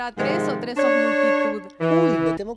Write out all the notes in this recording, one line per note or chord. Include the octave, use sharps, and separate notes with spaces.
G#2 C3 D#3 F3 G#3
D4 C#5
E3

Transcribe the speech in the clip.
a tres o tres sos multitud? Uy, me temo